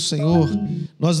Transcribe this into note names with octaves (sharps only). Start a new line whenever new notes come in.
D#5 C#6
F#2 E4 F#5 G6
G3 G#3
D3 F3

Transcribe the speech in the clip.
Senhor, nós